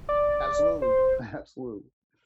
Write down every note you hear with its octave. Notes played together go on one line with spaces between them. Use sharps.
D5
C5